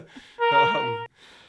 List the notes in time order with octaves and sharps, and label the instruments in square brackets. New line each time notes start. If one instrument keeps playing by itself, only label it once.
[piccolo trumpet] A#4